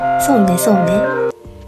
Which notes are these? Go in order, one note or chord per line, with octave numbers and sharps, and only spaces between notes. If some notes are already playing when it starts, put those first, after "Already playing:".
Already playing: C3 F5
D#5
F5
D#5
C5
A#4